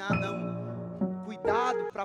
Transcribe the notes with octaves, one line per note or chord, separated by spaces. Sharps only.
A#1 E6 D#7
F#3
G#4 A#4